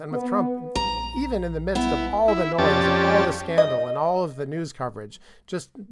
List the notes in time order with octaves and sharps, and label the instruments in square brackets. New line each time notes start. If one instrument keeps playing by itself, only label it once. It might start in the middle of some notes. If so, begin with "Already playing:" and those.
[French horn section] B3
[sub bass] A#1 [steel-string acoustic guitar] A#5
[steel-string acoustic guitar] B3 E4
[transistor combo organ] E4
F2 C#4 G4 D5 A5
[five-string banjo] D#5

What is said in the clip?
And with Trump, even in the midst of all the noise and all the scandal and all of the news coverage, just